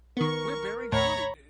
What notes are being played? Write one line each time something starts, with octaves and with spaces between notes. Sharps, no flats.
D#3 B3 A#4 C#6
D#2 A2 C#5 A#5 B5